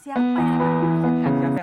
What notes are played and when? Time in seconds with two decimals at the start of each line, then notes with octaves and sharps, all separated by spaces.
0.16 B3
0.38 E2
0.60 E2 B4
0.82 E3
1.04 B3
1.26 C#3